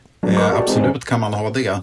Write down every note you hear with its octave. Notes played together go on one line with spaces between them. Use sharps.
F#3 A3 D4
A#4 D#5 C#6
F#4 G4 D5 A5
D#3 G#3 C4 D#4 C5
G2 D3 B3 C#4